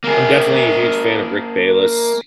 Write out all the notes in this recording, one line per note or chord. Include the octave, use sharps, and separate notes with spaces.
A#3 G#4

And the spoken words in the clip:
I'm definitely a huge fan of Rick Bayless.